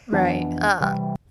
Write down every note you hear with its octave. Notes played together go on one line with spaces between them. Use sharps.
F2 E3 B3 D4
C3 E3 G3